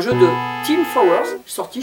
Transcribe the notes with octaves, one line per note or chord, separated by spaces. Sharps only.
B2 B3 G#4 A4
D#4 A#4 B4